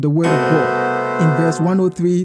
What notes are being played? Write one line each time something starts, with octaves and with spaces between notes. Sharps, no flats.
C2 B2 A3 B3 C5 C#6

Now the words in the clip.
the Word of God. In verse 103,